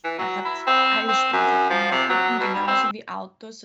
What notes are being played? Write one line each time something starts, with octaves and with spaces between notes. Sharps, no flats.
E3
F#3
E4
C4
C4
F#2
F3
C3
F#3
B2
G3
C4